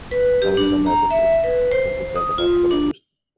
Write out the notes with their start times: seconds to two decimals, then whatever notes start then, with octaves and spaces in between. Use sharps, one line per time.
0.11 B4
0.42 G4
0.57 D4
0.86 A#5
1.11 E5
1.44 B4
1.72 C5
2.16 D#6
2.38 F4
2.71 D4